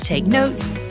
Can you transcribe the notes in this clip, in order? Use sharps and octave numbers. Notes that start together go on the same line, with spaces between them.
D#2 F#3 A3
G#3 B3
D#2
E3 G#3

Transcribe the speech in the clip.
take notes.